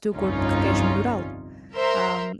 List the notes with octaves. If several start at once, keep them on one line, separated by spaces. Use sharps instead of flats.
G1 C2 F2 C#4 D#4 F4
A#4 C5 E5 A#5 C6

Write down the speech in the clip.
teu corpo que queres melhorá-lo. Um,